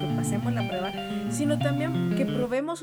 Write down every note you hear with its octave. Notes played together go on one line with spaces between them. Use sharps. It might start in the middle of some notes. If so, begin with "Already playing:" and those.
Already playing: D3 G5
A#2
A#2
A#2
G3 G5
G3 F5
G5
G3 F5
G#3
A#2
A#2
C3 F5
C3
F3
G#3
D3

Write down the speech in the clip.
que pasemos la prueba, sino también que probemos